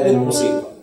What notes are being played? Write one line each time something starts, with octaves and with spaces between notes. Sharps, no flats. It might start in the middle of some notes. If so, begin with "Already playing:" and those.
G3
B3
D3
D4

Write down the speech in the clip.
دي المصيبة